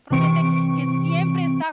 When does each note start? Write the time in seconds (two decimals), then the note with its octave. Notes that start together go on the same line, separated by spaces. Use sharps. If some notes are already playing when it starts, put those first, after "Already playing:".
0.10 C3 E3 C4 C#6 D7